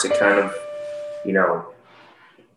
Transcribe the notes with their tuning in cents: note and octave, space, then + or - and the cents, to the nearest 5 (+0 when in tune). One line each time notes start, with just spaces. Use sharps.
D5 +10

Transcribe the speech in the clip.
to kind of, you know,